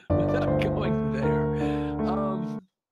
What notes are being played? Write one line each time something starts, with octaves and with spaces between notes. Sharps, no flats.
G1 D5
D5
D2 C5
A3
D2 A#4
D3
A3